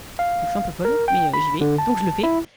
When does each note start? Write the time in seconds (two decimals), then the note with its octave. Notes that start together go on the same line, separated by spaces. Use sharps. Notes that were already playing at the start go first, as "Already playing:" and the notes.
0.19 F5
0.85 A#4
1.08 G5
1.34 B5
1.61 D3
1.78 A5
2.23 E4